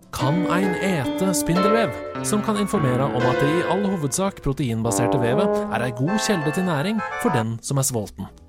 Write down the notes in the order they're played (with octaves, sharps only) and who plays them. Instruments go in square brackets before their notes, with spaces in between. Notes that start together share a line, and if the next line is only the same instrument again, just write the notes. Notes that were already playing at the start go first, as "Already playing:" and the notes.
[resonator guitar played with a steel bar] B3 D4 D#4
E2 G#4
D4
D4 F#4 A4 C5 D5 D#5
[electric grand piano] C3
C#6
[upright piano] D2 A2
[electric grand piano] F4 B4 C5
[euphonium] G2
G#3
[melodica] A3 C4 C5 A5
A#3 A5
A#4
A4 C5 G#5
D5 F#5 D6
F#3 B3 E4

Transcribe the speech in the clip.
Kan ein ete spindelvev? Som kan informere om at det i all hovedsak proteinbaserte vevet er ei god kjelde til næring for den som er sulten.